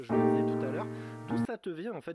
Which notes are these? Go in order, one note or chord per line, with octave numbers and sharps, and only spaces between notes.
A#2 A3 D#4 G4
A#2